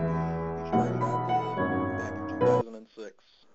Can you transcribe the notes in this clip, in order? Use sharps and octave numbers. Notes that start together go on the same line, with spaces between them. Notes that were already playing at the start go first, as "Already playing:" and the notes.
Already playing: E2 E3 E5
B1 B2 F#3 F#5
B5
F#5
G#1 F#2 F#3 C#5
B2 F#3 B4